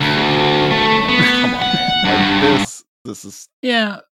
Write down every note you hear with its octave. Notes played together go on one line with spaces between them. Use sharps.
D2
A3
B3
F#5
G2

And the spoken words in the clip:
shit, we're an emo band. But come on, man. Like this, this is Yeah,